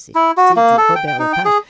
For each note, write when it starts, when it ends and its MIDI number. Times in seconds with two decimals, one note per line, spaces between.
0.15 0.31 64
0.37 0.52 66
0.56 0.76 58
0.78 0.94 69
0.95 1.05 79
1.07 1.17 79
1.19 1.32 63
1.33 1.42 79
1.45 1.58 68